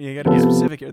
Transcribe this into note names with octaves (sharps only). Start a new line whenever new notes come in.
C3 F3 B3 F4 A4